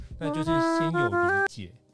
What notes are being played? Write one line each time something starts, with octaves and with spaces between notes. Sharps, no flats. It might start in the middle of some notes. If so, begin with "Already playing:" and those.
D4
D#4
E4
F4
F4
G4